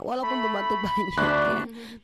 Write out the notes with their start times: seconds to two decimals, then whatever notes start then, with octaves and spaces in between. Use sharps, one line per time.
0.23 A3 B5
1.18 D2 D4 F#6